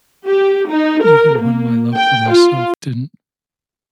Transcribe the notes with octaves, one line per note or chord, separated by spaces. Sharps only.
G4
D#4
A#4
A#3
G5
F4